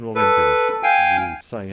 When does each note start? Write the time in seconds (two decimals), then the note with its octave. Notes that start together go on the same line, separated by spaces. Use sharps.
0.15 A4 B4
0.83 F5 G5 G#5